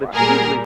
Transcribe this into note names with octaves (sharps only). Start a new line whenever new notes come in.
A#2 G3 G#4 A#4